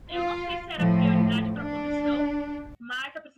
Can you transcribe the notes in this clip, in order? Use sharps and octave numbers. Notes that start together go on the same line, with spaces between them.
F4
A2 F3
D4